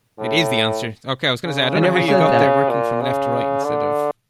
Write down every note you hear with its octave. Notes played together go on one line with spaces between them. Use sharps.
A2
C#3
C#3
A#2
C#3
D3